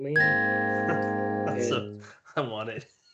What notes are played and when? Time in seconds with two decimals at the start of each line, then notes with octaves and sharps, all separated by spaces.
0.16 G#2 A#3 C4 G#6 A#6